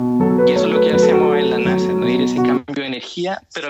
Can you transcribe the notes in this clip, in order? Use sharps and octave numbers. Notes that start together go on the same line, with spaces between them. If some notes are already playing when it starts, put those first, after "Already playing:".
Already playing: B2
F#3 A4
B4
A3 C#5
B4
F#3 B4
A4
F#4
A4
A3
F#3
B2
B2 F#4